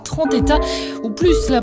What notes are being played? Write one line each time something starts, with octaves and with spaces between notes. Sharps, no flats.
C#4 F4 A4
F#4 D#5 E5
A4